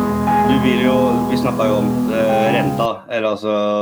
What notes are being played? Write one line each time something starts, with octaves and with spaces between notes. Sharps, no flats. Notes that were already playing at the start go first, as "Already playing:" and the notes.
Already playing: E2 B2 G#3
E2
E2 G#5
G#3
E2
B2
G#3
E2
E2
E2
B2
G#3
B2
B2
G#3 G5
C#3
C#3